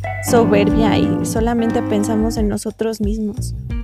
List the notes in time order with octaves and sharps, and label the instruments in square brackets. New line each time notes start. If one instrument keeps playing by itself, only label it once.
[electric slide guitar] E5 F#5
[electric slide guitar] E2 A2 F3 [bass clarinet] D4
[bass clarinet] G#2 [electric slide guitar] C4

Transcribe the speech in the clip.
soberbia y solamente pensamos en nosotros mismos.